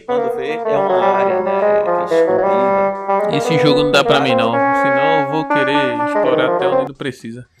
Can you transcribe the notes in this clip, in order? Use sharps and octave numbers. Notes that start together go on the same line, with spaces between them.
B3
A#3
A#3
A3
G3
F#3
G3
G3
F#3
G3
G#3
F3
E3
F#3
F#3
G3
G3
G#3
A#3
B3
A#3
C4
C#4
D4
D4
D4
G#3
E3
D#3
F3
F#3
C4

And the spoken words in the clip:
Quando vê, é uma área, né? Escondida. Esse jogo não dá pra Combate. mim, não. Senão eu vou querer explorar até onde não precisa.